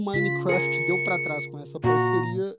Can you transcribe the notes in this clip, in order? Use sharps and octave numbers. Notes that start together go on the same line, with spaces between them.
C#3 F4 B6
G#4 A#4 G#5 C#7
A#2 F#4 A#5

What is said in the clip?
Minecraft deu para trás com essa parceria